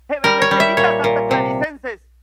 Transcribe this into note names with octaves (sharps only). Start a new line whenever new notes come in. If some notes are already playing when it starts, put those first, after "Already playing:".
G3 A#4
C#5
G3
E5
A#2 C#5
A#2
C3